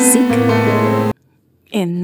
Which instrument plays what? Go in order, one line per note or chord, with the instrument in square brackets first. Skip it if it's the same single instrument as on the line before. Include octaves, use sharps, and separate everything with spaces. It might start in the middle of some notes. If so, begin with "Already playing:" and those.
Already playing: [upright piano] A3 B3 [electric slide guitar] C4
[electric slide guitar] A2 [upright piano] A#3
[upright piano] A3
[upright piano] G#3 [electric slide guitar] C#4
[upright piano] C4